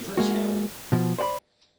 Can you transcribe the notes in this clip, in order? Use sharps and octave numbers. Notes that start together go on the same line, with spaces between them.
G#3 A#3 F#4
B2 F3
C5 D5 F#5 B5